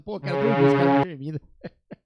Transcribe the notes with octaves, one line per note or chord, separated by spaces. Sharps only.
C#3